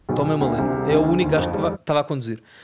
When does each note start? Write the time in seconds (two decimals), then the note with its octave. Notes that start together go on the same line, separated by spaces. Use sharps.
0.09 B1 B2
0.41 D2 D3
0.58 C2 C3
0.89 D2 D3
1.21 D#2 D#3
1.37 F2 F3
1.54 G3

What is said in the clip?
Tom é uma lenda. É o único gajo que estava a conduzir.